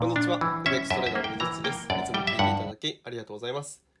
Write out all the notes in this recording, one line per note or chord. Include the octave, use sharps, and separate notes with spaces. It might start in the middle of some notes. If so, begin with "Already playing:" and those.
Already playing: A#2
D4
E3
C#4 E5
F#2 E5
E5
A#3
G5
E3 A#5
A#3 G5
F#2 D5
G3 G5
E5
G2 F#5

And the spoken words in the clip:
こんにちは。FX トレーダーのみぞっちです。いつも聞いていただきありがとうございます。